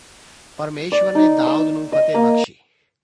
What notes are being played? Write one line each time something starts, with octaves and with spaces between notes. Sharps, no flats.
D5
D#4
E6
D#5
A#3